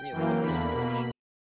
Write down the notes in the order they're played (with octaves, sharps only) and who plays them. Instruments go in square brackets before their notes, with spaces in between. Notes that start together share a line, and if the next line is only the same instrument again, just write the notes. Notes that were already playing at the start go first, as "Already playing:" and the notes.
Already playing: [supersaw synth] G5
F#2 E3 A#3
E2 D3 A#3 B5
B2 A#3